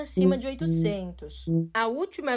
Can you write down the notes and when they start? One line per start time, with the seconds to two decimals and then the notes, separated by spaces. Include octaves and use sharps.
0.17 F#3
0.61 E3
1.47 E3